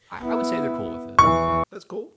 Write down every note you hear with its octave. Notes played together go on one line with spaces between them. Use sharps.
B3 E4
E2 E3 C#6